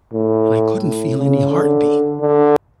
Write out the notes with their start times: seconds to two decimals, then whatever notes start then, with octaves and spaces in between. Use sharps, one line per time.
0.13 A2
0.82 A2
1.17 C#3
1.51 D3
2.20 D3